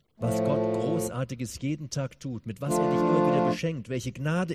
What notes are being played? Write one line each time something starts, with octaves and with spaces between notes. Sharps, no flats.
A2 F3 A3
F3 A3 D4 F4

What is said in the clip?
was Gott Großartiges jeden Tag tut, mit was er dich immer wieder beschenkt, welche Gnade